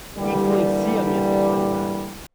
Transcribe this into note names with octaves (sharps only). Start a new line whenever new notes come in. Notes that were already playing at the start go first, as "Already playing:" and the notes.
A#2 D3 E3 G3